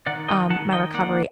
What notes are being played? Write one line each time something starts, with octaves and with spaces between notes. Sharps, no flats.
D#3 D5 F#5
D#5 G5
D#3 F#5 A5
D#5 G5
A#3 D5 F#5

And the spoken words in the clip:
um, my recovery.